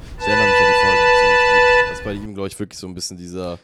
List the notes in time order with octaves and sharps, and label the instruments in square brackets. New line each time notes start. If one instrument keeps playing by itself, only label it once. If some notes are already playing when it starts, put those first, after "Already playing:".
[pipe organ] B4 A5